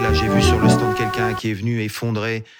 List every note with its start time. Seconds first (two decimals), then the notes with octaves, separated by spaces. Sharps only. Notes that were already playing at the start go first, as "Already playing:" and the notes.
Already playing: G4
0.08 D#2
0.26 D3 G3
0.43 E2 F#4
0.61 B2 F#3 A3 D4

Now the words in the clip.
Là, j'ai vu sur le stand quelqu'un qui est venu effondrer.